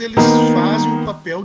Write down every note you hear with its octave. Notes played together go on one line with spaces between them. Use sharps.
D#3 A#3 B3 D#4